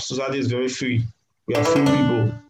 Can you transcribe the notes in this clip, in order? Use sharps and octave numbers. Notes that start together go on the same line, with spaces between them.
D3
E3
D3
D4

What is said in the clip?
society is very free. We are free people.